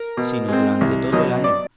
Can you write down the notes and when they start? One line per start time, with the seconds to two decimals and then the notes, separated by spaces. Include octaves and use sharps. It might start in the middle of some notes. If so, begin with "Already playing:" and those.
Already playing: A#4
0.17 B2
0.48 G#3 C4
0.81 C2
1.12 B2 F#3 D#5
1.44 D5